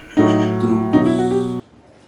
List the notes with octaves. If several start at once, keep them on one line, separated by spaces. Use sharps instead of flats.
A2 F#3 D#4
B2 F#3 D#4
E4
F#4
G4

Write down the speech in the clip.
trucos